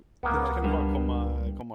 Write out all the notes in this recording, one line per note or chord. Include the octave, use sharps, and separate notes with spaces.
C#2 A#3 B3
G2